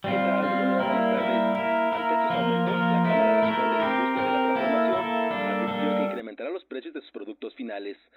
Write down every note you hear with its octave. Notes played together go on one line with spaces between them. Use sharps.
G3 C4 F4
G3 C4 F4
G3 A#3 E4 A#4
G3 A#3 E4 A#4
A#3 E4 A#4
A#3 E4 A#4
F3 A#3 F4 A#4
F3 A#3 F4 A#4
A3 E4 A#4
A3 E4 A#4
C4 G4 A#4
C4 G4 A#4
A#3 E4 A4
A#3 E4 A4
G3 A#3 D4 A4
G3 A#3 D4 A4